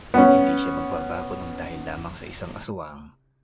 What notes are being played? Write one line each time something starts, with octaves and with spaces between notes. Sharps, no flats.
B3 C#4